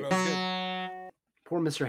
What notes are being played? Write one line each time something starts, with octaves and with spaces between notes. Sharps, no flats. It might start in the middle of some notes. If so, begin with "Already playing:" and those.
F#3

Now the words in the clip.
Was good. Poor Mr.